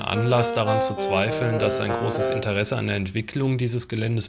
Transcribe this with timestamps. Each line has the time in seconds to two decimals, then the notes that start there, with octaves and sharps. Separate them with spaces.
0.14 A#3
0.32 G3
0.36 A#3
0.66 C4
0.97 G3
1.27 D#3
1.52 D#3
1.58 C3
1.88 A#2
2.14 D#3
2.18 C3